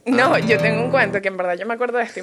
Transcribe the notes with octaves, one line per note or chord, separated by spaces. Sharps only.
C3
E2
G3
B2
E2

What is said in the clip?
ah, No, yo tengo un cuento que en verdad yo me acuerdo de esto y